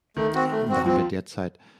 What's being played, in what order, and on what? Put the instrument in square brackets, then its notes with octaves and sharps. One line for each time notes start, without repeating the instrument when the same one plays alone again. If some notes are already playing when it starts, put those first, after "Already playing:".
[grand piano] D#3 [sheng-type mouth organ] A3
[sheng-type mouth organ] C4 F#4
A3
C4 F#4
[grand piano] F3 [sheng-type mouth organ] C4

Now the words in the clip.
Da haben wir derzeit